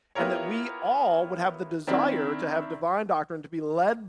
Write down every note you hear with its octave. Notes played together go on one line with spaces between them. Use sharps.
B3 E4 F4 G4 A#4 C#5
D#3 C4 D4 E4 A#4 E5